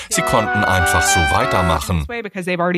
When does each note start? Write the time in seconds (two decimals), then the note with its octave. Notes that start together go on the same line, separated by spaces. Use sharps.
0.14 B3 F#4 E5
0.46 F#5
0.77 G3 D4 G4
1.07 G5
1.39 C#4 F#4 E5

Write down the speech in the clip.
Sie konnten einfach so weitermachen.